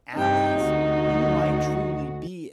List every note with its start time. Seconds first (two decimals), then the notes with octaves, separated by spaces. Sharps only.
0.16 G2 C3 D#4 G5
0.59 D2 F#4